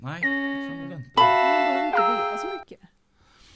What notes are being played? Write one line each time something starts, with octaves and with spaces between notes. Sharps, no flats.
C#4 A#6
F#4 E5 F5 A5 B5
G#4 F5 G5 A#5 E6